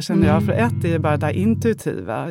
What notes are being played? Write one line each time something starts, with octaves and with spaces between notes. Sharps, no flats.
G2 A#2 C#3 E3